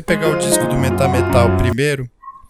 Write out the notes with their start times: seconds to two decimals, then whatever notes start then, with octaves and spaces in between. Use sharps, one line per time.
0.08 G#3
0.25 F3 F4
0.43 G#3
0.52 D#4
0.60 A#2
0.77 F#2
0.91 F4
0.95 F#3
1.03 F#4
1.12 F#2 F4
1.29 F#2
1.47 F#3